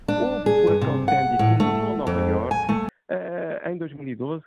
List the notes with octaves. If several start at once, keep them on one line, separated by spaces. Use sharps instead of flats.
D4
G#4
G2
C3
F#5
A2
A3
F2
G#5
A3